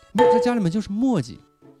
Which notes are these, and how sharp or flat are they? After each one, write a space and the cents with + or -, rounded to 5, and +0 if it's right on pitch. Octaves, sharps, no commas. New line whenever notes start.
B4 -15 A5 +0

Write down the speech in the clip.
没有，在家里面就是磨叽，